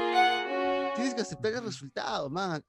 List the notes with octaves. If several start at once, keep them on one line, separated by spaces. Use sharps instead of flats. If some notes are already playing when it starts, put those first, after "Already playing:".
Already playing: A#3 F4 G#4
F#5
C#4 F#4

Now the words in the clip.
tienes que aceptar el resultado, man.